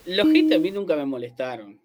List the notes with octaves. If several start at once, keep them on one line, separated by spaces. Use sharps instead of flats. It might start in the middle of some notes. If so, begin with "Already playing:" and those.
D#4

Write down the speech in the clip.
Los haters a mí nunca me molestaron.